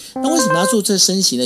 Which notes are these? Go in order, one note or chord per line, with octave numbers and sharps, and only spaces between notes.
C4
C4
C5
C5